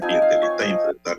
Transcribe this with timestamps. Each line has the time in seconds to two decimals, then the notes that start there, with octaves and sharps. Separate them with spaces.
0.02 F3 C4 D#4 G#5
0.22 F5
0.42 C#5
0.62 D#5